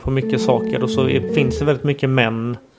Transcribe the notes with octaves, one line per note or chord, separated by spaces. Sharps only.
A3 A4
F#3
A3
A3
G2
F#3
A4
A3 A#4
D#2 A4
G#4